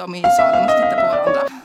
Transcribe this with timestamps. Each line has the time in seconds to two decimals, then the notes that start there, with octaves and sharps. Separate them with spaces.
0.24 F5
0.38 E5
0.53 F5
0.68 D#5
0.83 F5
0.98 E5
1.13 D5
1.27 C#5